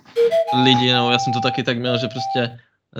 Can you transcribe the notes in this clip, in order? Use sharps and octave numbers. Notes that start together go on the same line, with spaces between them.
A#4
E5
G#5
G5
E5
G5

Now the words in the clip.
lidi, no já jsem to taky tak měl, že prostě